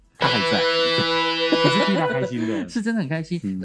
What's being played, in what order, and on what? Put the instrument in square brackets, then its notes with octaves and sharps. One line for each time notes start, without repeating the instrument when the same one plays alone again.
[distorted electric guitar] E3 [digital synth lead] B4